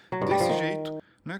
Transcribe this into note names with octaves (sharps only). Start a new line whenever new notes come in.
F#3
G2
G3
F3
D#3